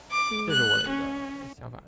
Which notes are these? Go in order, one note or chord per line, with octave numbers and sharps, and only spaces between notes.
D6
F#6
C#4